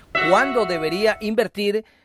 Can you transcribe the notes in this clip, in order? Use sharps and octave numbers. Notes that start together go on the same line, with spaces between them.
F#4 E5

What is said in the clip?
cuándo debería invertir